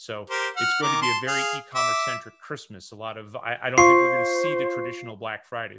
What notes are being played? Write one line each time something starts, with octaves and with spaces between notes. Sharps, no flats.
G4 A#4 C5
F#5 F6
D#3 A#4 D6
A5 C6
G#4 F5
E5 D6
F4 C5 C6 C#6 C7